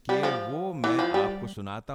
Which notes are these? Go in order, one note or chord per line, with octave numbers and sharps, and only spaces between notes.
G3
F3
E3
F3
G3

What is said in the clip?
کیے۔ وہ میں آپ کو سناتا